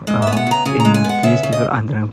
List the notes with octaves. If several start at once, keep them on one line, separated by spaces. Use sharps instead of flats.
G#3 D#5
B3 E5
G#5
F#5
C#3 A#5
C#3 G#5
A#5
G#3
G#5
B3 F#5
C#3 E5
C#3
D#5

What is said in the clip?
um en wees die verandering.